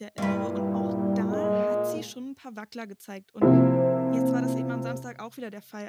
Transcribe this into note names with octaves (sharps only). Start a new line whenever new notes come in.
G2 A#2 G3 E4 B4
G#3
C3 F3 A#3 C4 E4 G4